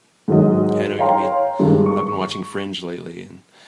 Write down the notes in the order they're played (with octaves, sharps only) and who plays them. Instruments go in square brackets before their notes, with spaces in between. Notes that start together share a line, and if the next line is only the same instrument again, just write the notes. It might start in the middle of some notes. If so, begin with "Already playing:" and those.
[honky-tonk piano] G#2 D#3 F#3 D#5
C#5 F5 G5 A#5 C6
G2 D#3 G#3
C#6